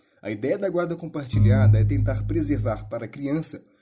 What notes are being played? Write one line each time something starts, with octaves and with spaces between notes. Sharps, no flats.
G1 G#2